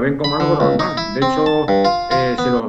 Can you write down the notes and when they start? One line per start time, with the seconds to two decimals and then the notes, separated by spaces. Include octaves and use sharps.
0.24 B5
0.40 D3
0.60 C#2
0.79 D#4
0.97 E4
1.22 C4
1.46 A5
1.68 G2
1.85 F4
2.11 F4
2.38 B3